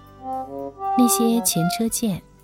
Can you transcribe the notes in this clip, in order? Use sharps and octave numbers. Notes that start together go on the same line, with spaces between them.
C4
C#3
G4
F#3
F5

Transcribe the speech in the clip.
那些前车鉴、